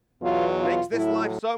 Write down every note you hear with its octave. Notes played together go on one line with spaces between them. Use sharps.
E2 B2 F#3 F4
F4
A2 F#3 E4